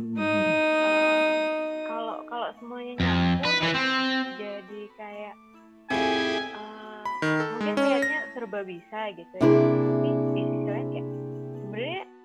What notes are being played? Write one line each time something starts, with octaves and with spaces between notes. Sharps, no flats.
D#4 D#6
F2
B4
E3
C4
F2 A2 C4 E4 G4 G#4 G#5
B5
D#3
A4
G#3
C#4
A#6
C3 A#3 D4 E4 G#4